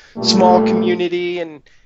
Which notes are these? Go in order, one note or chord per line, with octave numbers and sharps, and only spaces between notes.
G2 A#2 G3 A3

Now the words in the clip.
small community. And